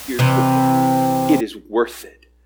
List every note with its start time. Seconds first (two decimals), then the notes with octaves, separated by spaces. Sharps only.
0.19 C3 E3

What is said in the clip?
Here's the thing it is worth it